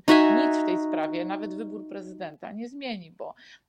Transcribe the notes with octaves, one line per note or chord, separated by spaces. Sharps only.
D#4 F#4 E5 G#5